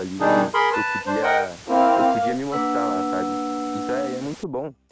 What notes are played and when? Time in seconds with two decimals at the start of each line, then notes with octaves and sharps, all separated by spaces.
0.20 B2 D#3 G3 D4 D#4 G#4
0.54 G#4 A#4 B5 C6
0.73 B4 A5
1.06 D4 C5
1.23 A#4 D#5 F#5 G5
1.68 A#3 C4 E4 F5
2.52 A#3 D4 B4 F#5 E6